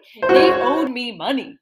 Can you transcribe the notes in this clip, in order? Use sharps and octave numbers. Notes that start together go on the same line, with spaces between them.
C5
F#4
C#5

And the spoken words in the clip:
you? They owed me money.